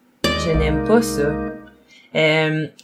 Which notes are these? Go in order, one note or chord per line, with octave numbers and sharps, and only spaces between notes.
D#2 G#3 D5 D#5
C2 A#3 D#4